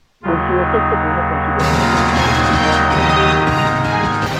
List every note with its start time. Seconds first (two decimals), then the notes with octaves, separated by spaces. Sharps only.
0.23 D#2 C#3 F#3 A#3 F4
0.62 D#4
1.81 F4
2.20 D#4
2.60 D#4
3.39 G#2 D#3 A#3